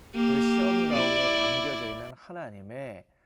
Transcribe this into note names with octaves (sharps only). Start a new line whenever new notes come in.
A#3 G4
E4 D5